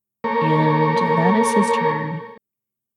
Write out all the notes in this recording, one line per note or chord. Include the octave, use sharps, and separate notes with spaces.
A3 A#3 A#4 C#5